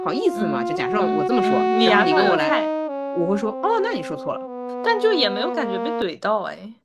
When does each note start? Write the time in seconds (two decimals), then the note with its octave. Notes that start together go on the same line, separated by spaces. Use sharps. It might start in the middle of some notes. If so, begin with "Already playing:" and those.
Already playing: F#4
0.24 F4
0.77 F#4
1.30 F#4
2.36 D#4
2.89 C#4
3.41 C4
4.48 B3
5.54 A#3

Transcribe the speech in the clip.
好意思吗？就假设我这么说，然后你跟我来，我会说哦，那你说错了，但就也没有感觉被怼到哎。